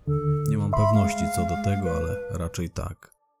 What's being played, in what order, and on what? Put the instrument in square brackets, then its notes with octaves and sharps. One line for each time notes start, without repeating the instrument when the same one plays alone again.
[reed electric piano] D#2 D3 [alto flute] A4
[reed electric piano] E5 C6 [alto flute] B5
[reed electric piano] G#3 [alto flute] F5
[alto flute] B4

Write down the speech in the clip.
Nie mam pewności co do tego, ale raczej tak.